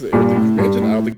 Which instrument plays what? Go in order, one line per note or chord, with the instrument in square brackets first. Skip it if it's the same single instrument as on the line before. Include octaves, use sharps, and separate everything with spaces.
[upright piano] G2 A#2
A2
G2
A2